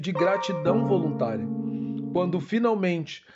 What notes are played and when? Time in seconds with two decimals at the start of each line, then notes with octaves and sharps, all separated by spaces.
0.15 C5 A#5 D6
0.66 C#3 A3 A#3